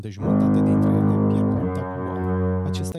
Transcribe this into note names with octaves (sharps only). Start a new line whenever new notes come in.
G#1
F#2